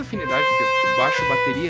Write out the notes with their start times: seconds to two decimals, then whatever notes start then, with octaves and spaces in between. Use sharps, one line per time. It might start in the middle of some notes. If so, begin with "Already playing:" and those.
0.16 C5
1.14 B4